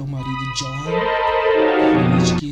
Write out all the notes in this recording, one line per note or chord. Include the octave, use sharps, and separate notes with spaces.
B5 D#6
A4 A#4 C5 D#5 A5 B5
D#4 F#4 G4 C#5 F5 A5
F2 B2 D#6